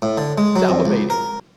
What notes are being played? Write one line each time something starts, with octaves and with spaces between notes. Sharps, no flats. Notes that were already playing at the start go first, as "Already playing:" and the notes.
A2
D3
G#3
F#3
F2
C#2
A#4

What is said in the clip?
salivating.